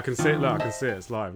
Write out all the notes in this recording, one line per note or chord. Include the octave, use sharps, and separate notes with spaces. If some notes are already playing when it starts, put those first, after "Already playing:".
D#3 F3 D4 F4
C5 D#5 E5 A5
G5